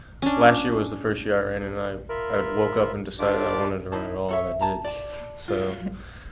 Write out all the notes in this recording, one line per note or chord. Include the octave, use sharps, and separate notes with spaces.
C#4 D4
F4 A#4 E5 B5
D#3 D4 F4 G4 D5 F5 D6
D#4 E4 C5 A5
A4 C#5 E5
A5 A#5
D5 A5
F4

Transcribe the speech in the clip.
last year was the first year I ran, and I I woke up and decided that I wanted to run it all, and I did. So